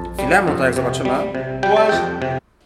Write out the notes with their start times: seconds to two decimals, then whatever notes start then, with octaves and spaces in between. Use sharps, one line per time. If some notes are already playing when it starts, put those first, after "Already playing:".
Already playing: F2 A5
0.19 G3
0.48 F2
0.76 C3
1.05 G3
1.35 C3
1.63 G3 G5
1.77 A5
1.89 F2 G5
2.22 C3